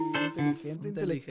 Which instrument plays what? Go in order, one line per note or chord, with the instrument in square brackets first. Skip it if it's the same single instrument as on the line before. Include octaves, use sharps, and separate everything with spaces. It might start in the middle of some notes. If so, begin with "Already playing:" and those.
Already playing: [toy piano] E4
[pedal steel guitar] D4 A4 C5
D3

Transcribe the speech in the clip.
inteligente, Inteligente.